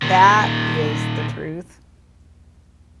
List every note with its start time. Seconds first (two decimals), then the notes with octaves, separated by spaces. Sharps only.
0.02 A#2 D#3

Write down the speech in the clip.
That is the truth.